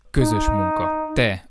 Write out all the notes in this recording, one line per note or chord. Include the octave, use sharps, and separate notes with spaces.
D#4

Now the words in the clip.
közös munka te,